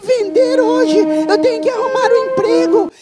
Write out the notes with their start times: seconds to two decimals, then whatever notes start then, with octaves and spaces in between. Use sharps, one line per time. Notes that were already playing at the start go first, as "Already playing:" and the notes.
0.21 D#4
1.75 C5
2.45 E4